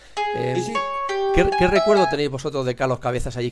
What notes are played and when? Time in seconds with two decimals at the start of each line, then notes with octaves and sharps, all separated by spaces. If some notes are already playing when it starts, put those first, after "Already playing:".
0.17 G#4
0.75 C#5
1.09 G4
1.52 G#5
1.76 E5
1.97 G#5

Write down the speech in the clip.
Eh, Sí, sí. ¿qué, qué recuerdo tenéis vosotros de Carlos Cabezas allí?